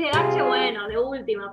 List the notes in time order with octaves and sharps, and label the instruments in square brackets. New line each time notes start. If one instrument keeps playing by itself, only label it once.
[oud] C3 [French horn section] G3 C4 F4 G#4